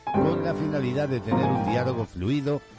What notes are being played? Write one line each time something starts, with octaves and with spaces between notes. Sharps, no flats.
G#5
G1 G2 G3 C4 G5
G#1 G#2 F3 A#3 A#5
G#5
G5
G#5